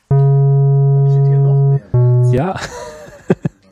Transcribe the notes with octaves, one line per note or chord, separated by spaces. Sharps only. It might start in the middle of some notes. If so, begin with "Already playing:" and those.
C#3
B2